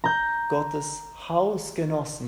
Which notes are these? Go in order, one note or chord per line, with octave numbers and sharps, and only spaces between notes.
A#5 G6